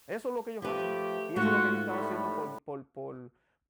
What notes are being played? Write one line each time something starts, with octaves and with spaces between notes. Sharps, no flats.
F3 A3 G4 B4
G#2 A3 F4 F#4
A2 G3 B5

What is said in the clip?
Eso es lo que ellos hacen. Y eso es lo que han estado haciendo por, por,